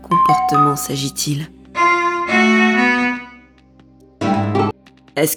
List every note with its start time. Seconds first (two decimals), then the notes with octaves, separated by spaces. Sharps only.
0.11 C6
0.29 F#5
0.54 D#6
1.75 F4
2.26 A3 F#4
2.75 B3
4.21 D3 G3 A3 E4
4.34 G#2
4.55 G4 A4